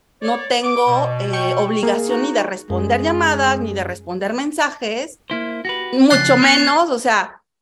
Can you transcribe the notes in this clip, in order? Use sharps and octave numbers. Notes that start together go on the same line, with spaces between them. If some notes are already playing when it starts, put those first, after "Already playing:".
C#5 D5
D6
B2
G5 C#6
A#3 G#4
D#4 F#4
F#2 G#3
A#3 E4 C5
F#4 G4 B4
C#3 F3 G5 F#6 A6 C7
B3 B4 C#5